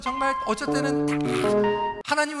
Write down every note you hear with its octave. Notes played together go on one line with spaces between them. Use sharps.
C6
D3
B2
G#3
A#5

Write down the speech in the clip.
정말 어쩔 때는 다 하나님